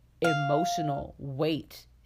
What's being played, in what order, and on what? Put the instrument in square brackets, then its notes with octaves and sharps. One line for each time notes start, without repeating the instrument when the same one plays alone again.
[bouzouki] F5